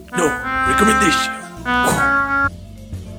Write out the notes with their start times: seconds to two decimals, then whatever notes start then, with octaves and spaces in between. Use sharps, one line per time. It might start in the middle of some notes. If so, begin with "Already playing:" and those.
0.13 B3
0.44 C4
1.66 B3
1.98 C#4
2.27 C#4